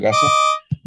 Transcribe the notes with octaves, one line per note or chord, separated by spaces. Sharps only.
D#5 D6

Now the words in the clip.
casos.